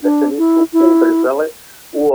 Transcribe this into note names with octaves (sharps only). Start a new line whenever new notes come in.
D4
E4
E4